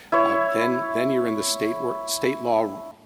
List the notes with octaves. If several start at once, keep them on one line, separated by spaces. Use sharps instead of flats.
E4 C#5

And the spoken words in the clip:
uh, then then you're in the state state law